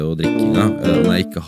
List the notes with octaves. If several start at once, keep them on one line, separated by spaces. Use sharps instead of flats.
A#2 D4
A#2
A2
D4
G2 C4
A#3
F2 A3